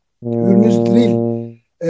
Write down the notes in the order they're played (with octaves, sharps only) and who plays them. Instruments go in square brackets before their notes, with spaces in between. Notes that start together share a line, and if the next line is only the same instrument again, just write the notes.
[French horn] A#2